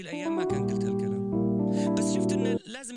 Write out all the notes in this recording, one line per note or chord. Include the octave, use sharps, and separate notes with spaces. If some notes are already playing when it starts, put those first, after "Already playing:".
D4
E4
F#4
A#1 A#2 G3 A#3 G4
A#1 A#2 G3 A#3 E4
D4
D4
E4
A#1 A#2 G3 A#3 F#4
A#4